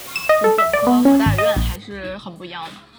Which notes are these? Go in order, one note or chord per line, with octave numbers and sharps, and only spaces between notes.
E7
D#5
A4
E5
D5
B3
C#4
G#1
D#5
A#1